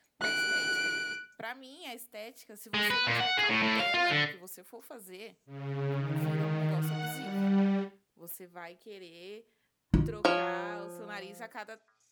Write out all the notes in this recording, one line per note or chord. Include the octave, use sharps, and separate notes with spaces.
F#6 D7
G#3
B4
A#2
F#5
G#4
A2
A2
F5
F4
D3
C#3
D#3
F#5
G3
F4
F3 C#5